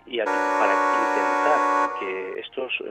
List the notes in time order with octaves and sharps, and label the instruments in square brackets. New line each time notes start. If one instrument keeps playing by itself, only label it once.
[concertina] D4 F#4 A#4 B4 C#5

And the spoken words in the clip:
para intentar que estos